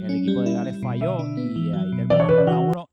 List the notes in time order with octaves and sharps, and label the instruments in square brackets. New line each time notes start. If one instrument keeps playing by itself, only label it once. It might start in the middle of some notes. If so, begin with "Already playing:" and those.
Already playing: [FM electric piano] F#3
C#4
G3
E4
G3
B2
[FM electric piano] D3 [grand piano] E5
[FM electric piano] D4
B3
E3
F#3
B2
[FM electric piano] E3 [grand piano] D5
[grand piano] C#5
[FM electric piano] C#3 [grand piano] B4
[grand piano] D5
[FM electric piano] E3 [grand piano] F#4